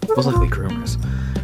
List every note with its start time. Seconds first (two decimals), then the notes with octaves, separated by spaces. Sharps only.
0.08 A4
0.16 C#5
0.23 B3
0.31 F4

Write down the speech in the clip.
most likely groomers.